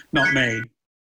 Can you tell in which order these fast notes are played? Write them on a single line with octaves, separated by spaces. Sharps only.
G#6 G7 F#6 C#7 B6